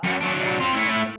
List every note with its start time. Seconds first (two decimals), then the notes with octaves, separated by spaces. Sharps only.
0.04 F#2 C#4
0.21 F#3 D4
0.60 C4 F4
0.74 A3 E4